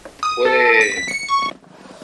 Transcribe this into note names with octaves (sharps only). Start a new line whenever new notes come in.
D#6
A4
B6
C#7
C#6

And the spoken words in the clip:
puede